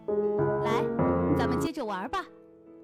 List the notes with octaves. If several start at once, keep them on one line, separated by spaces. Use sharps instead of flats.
G#3
C#2
A#3
F2
C#3